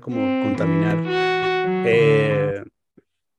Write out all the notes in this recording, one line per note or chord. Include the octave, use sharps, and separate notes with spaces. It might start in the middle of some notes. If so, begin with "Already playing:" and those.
C4
E3
F#4
F#3
D3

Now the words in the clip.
como contaminar. Eh,